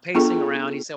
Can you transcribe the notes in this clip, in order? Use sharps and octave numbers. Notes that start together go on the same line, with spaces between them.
B3 D4 F4 G#4 A4